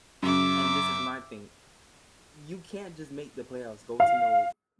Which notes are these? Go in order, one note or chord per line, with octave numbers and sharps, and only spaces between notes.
F#2 C#3 E5 D6
F5